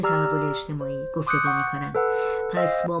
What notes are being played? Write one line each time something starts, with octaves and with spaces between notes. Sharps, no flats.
G4 D5 A#5 E6 F6
C5
C6 D6 D#6 F#6 G6 C#7
F#5 C#6 G6
A4 B4 F#5 E6
C5 D#5 F5 G5 E6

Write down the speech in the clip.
تحول اجتماعی گفتگو می کنند پس با